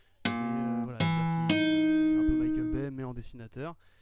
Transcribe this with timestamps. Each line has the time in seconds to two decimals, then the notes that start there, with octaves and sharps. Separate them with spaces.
0.25 A#2
1.00 E3
1.49 D#4